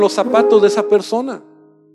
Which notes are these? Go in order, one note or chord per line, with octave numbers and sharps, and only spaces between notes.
B3
C5
G#4